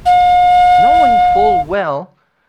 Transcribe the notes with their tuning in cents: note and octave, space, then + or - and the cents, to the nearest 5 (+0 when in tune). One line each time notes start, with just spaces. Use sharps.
F5 +45